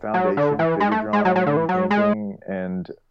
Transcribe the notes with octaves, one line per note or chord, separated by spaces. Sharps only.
F#3
D3
E3
G#3
A3
G#3
F#3
F#3
D3
E3
F#3
G#3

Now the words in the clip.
foundation, figure drawing, painting, and